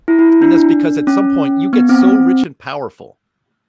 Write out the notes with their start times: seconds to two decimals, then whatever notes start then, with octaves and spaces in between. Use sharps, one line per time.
0.08 E4
0.19 E4
0.30 E4
0.42 D4
1.07 C#4
1.73 B3
1.89 C4